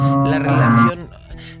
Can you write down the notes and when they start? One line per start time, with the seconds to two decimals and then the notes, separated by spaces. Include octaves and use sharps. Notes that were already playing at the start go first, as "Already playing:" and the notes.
Already playing: C#3
0.46 C#3
0.53 C3
0.63 A#2
0.73 A#2